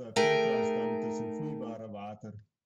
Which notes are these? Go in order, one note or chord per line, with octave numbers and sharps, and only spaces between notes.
A3 D#4 G#4 A#4 G5